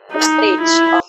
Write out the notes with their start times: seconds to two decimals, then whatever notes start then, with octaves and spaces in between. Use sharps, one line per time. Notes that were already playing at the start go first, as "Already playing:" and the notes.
0.13 D#4
0.61 E4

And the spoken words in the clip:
stage of